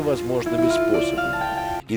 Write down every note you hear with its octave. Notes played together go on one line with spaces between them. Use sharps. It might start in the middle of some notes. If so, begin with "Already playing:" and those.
Already playing: F4
E4
E4
F4
D5
F5
A5
G5
G5